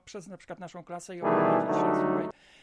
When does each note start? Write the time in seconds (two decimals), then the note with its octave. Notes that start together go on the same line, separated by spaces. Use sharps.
1.22 B2 D#3 E3 G3 A3 G#4
1.67 D3 F#3 G3 A3 D4 D#4